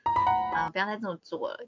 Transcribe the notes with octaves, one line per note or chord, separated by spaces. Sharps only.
A#5
B5
F#5 A#5
G#5 B5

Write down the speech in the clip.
啊，不要再这么做了。